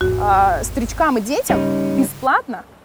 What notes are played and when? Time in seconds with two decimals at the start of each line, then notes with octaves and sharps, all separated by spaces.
0.01 G#1 E2 F#4
1.50 G2 C#3 G3 C#4 D#4